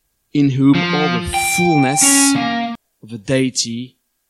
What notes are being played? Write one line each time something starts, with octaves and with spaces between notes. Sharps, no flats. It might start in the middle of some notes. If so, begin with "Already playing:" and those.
F3
G5
C#4
A#3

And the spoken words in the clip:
in whom all the fullness of the deity